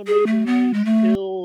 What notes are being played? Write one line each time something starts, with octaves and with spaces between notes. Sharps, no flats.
G#4
A3
B3
G#3
A3